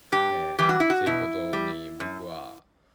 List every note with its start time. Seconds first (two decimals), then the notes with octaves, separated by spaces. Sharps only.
0.12 G2 G4
0.59 E3 G3 G4
0.69 F#4
0.80 E4
0.90 F#4
1.06 B2 E4
1.53 G3
2.00 F#2